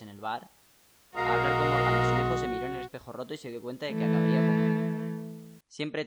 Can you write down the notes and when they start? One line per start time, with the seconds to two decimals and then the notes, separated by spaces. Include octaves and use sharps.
1.16 B1 B2 G#3 F#4 A#4 F5 A#5
3.89 E3 A3